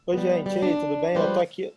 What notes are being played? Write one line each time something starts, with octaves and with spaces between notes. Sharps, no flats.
G3 B3
G3
D4
F3 G3 G#3 G4 B4 C5